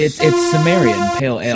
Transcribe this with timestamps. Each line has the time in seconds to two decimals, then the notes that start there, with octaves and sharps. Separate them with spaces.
0.20 F4
0.47 F4